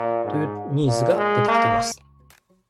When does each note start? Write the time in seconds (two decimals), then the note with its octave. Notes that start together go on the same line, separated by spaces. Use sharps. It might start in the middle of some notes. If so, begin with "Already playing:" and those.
Already playing: A#2
0.24 G#2
0.86 A#2
1.17 G#3
1.48 A#3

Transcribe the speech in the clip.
というニーズが出てきています。